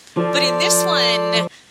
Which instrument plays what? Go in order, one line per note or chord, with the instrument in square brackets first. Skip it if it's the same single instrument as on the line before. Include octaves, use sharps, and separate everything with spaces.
[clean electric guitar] F3 [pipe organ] A4 C5 D5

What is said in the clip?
But in this one